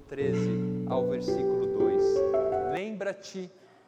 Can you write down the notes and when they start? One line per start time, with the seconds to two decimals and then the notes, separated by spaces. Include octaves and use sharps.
0.20 B2 F#3 B3 D4 A4
0.91 B4
1.28 G4
1.80 G4
1.98 A4
2.16 C#5
2.34 E5
2.52 F#5